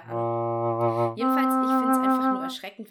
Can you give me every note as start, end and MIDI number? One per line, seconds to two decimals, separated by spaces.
0.04 1.12 46
1.19 2.56 60